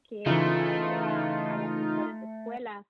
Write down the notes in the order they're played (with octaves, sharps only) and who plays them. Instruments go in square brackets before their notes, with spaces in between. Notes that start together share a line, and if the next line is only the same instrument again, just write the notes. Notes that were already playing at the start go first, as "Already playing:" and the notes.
[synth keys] C#3 E3 [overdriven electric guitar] A3 [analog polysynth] D#4 F4